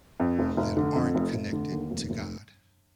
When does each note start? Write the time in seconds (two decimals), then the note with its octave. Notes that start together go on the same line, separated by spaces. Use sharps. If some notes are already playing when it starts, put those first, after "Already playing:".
0.20 F2
0.39 F1
0.57 F1
0.77 D3
0.96 F2
1.15 F1
1.34 F1
1.53 D3
1.72 D#2
1.91 F1
2.10 F1